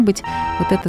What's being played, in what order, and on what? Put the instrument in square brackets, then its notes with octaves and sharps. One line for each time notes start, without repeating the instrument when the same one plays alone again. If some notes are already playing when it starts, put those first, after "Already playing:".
[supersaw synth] E2 G5 E6 [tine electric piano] A#5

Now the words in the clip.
быть вот это